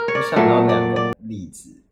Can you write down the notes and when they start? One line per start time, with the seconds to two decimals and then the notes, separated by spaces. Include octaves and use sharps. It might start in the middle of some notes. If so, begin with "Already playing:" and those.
Already playing: A#4
0.08 C#5
0.15 D5
0.36 A#2 F#3 A3
0.69 D5
0.96 D5